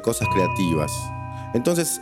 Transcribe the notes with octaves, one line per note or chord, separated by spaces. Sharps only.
F#2 B2 B5 D#7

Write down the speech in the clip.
cosas creativas. Entonces